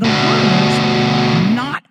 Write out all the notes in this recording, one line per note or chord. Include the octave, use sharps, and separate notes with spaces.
D2 B2